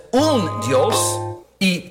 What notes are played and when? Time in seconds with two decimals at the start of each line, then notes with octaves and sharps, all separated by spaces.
0.19 G#2 G#3
0.90 D#3 E4 F4 C5 G5 A5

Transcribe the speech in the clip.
un Dios y